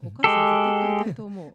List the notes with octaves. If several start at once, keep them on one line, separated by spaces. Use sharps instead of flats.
G#3 G4 A4